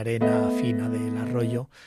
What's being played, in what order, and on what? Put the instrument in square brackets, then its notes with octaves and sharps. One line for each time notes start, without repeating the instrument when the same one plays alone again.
[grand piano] A3 B3 D#5